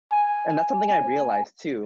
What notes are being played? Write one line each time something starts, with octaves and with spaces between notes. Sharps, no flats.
G#5
G#5
G#5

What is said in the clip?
and that's something I realized too.